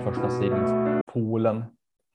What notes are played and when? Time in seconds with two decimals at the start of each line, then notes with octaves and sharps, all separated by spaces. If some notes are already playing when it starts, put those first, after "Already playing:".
Already playing: B2
0.17 B2
0.51 A3
0.86 D4